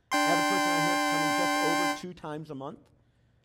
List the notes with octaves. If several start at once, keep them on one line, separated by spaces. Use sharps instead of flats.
D4 G5 C6